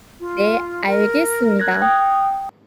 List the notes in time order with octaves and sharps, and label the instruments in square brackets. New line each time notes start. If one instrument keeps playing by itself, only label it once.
[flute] F4
A#4
[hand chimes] F#6 G#6 A#6
[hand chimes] G5 [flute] D#6